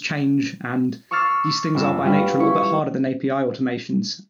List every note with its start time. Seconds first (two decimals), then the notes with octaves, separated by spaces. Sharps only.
1.11 C#6 D6 E6 F6 A6 C7
1.74 G1 E6 E7
2.05 G3 C#4 F4 F#4 B4
2.39 E4 C#6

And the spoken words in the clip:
change and these things are by nature a little bit harder than api automations.